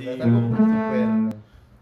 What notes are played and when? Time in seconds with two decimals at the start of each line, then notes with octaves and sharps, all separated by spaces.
0.21 A#2
0.54 A3